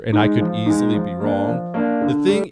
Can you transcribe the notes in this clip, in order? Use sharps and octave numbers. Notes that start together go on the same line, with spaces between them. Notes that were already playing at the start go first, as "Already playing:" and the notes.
G#3 D#4
F3
G#3 D#4
F3
A#3 D4
F3
A#3 D4
D3
G3